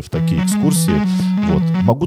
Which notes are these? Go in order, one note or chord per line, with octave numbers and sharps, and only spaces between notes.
E3
F#3
G#3
F#3
E3
G#3
F#3
F#3
G#3
F#3
E3
F#3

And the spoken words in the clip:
в такие экскурсии. Вот. Могу